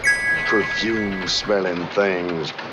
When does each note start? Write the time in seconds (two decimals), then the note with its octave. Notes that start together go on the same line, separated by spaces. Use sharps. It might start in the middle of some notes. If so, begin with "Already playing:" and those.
0.04 G#6 B6 C#7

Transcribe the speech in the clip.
Perfume smelling things,